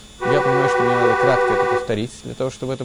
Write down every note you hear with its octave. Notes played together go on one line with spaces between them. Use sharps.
F#4 G4 B4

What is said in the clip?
я понимаю, что мне надо кратко это повторить, для того, чтобы это